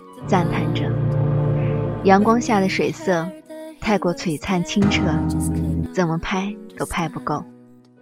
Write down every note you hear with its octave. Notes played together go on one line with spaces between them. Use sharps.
A#1 A2 D3 F3 A3
E2 G#2 C3 D#3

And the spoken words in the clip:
赞叹着，阳光下的水色太过璀璨清澈，怎么拍都拍不够。